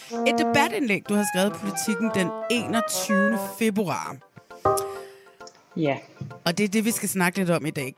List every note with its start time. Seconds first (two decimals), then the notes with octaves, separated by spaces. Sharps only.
0.11 A#3
1.15 G#5
1.46 E3
1.61 E3
1.74 G5
1.86 A#4
2.02 A3
2.42 E5
2.55 G#2
2.73 D#5
2.93 F#3
3.09 C#5
3.31 G3
4.65 G4 C5 D#5